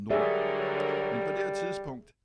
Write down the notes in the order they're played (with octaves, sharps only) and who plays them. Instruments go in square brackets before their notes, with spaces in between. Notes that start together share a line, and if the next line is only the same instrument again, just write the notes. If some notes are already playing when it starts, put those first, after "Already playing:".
[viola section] D3 F#3 A#4 [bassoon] G3 [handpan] G#4 D5 E5